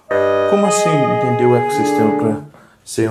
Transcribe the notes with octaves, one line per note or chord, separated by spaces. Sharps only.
G2 D#5
G#4
D3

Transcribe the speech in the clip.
Como assim entender o ecossistema para ser